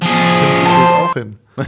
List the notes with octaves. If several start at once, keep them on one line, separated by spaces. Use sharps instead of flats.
F3 G#4
C5 A5